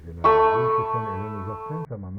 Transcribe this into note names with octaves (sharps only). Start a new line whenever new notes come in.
A3 B5 C#6